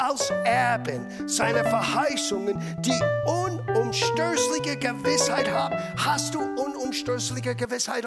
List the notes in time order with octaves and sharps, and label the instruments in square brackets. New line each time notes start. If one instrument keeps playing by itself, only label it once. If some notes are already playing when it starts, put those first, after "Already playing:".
[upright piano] C#5
[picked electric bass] F#3 [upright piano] D5
[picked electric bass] B2
B3
G3
D4
[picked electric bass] C#3 [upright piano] C#5
[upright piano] D5
[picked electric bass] A#3 [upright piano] E5
[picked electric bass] D4
D4
A#3
E3
E3
[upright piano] E5
[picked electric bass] A#2 [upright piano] D5
[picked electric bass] A#2
A#2
[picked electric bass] B2 [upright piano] G4
[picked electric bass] B2
[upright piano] A#4
[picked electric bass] A#3
[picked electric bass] C#4 [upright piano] B4
[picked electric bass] C#3
C#4
[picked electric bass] E3 [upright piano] B4
[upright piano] C#5
[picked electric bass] D4
[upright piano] C#5
[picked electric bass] E3
[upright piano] E5
[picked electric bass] F#3 [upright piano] E5
[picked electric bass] B2
D4
[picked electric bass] D4 [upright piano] G4
[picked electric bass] D4
D4
A#2
A#2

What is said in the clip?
als Erben seine Verheißungen, die unumstößliche Gewissheit haben. Hast du unumstößliche Gewissheit